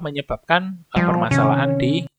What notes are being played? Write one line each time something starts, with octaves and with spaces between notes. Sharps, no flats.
F3 G3
C3 D#3 C#4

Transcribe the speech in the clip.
menyebabkan uh, permasalahan di